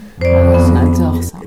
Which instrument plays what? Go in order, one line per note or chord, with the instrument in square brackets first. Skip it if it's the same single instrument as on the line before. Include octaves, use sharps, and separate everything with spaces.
[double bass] F2 [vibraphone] C5 D5
[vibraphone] B3